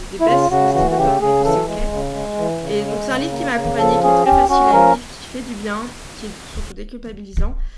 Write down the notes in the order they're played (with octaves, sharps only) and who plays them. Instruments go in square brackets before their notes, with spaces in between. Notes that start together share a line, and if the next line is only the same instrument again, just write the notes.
[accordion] E4
C#3 F4
C#3 F#4
E3 F#4
F#4
C#3 G4
C#3 G#4
E3 A4
G#3
C#3
G#3
E3
C#3
G#3
C#3
A#3
C#3
F3 A4
C#4 G#4
C#4 G4
C#4 F#4
F3 A#4